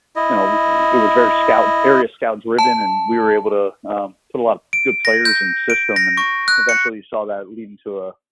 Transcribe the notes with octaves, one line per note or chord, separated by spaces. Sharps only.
E4 D#5
A5
D7
A#6
G6
D7
A#6
C#6
F#6
C#7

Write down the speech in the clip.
you know it was very scout area scout driven, and we were able to um, put a lot of good players in the system, and eventually you saw that leading to a